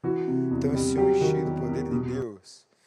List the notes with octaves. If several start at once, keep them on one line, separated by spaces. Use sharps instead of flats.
E3 F#4
C3
E2
G3
F#3 G4
D#3 F#4
E2
E2
B2